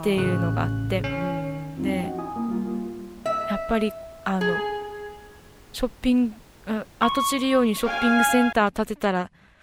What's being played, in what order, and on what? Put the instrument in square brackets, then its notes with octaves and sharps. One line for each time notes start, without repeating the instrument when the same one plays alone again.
[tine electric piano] A1 C#3 F#6
C#4
[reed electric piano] F2 C4 C#4 D#4 F4
F3 G5
F#4 D#5 F#5
E4 G#5 D#6
A#3
G3 A#3 F4
[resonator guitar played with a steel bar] E5
G#4
[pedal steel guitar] C#6
[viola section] F5 G#5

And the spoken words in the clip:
っていうのがあって。うん。でやっぱりあのショッピングあ跡地利用にショッピングセンター建てたら